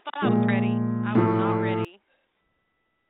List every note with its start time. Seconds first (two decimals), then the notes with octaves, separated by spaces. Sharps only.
0.22 A#2 F3 G#3
1.15 A2 F3 A3